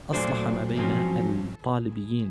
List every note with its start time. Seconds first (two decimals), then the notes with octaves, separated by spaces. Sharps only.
0.13 A#2 F#3 A3 D4 C5 D5
0.76 G#2 F3 F#3 C4 C#4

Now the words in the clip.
أصلح ما بين الطالبيين